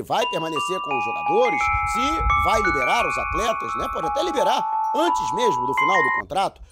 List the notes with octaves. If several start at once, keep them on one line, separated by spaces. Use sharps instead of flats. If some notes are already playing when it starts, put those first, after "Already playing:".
B5 F7
D6 F7
G#5 D#7
G#5
C7
C#7
E6 D7
E6
D6 C#7
F#6 C#7
D7
C#6 D#7
C#6
E6
G#5
A5
A5
B5
B5
C6 C7
A#6